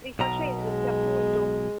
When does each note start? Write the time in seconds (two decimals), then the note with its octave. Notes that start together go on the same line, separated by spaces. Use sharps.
0.19 B1 B2 A#5
0.64 G#3